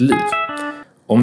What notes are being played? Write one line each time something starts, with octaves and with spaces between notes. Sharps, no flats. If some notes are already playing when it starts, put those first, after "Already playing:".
G#4
E5
D4